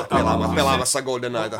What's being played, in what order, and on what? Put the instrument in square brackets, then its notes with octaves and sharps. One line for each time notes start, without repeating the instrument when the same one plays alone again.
[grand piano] F2 D3 F3 G#3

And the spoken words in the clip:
joo, pelaama, pelaamassa GoldenEyeta.